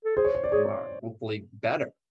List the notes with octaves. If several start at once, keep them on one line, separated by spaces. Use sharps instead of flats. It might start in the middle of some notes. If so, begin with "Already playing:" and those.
A4
G#4 C5
C#5
C#5
D5
G#4 C#5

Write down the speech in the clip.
You are hopefully better